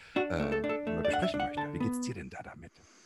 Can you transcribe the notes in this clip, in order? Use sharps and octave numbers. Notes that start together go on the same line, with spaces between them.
D4 F#4
A3
A4
D4
A4
A3
D5
D4 F#5
E5
D4
F#5
D3 A5
B3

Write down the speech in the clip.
äh, mal besprechen möchte. Wie geht's dir denn da damit?